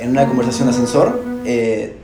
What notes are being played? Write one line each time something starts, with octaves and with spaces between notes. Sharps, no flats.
A#3
B3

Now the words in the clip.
en una conversación de ascensor eh,